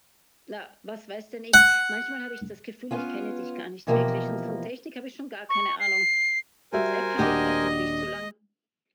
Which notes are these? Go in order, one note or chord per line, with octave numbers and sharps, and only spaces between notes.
F#5
B3 C#4 F4
B2 E3 F3 A#3 G4
C#6
C7
G3 F#4 A#4 C5 E5 G#5
D#1 D4 F#4 G4 D#5 D6 D#6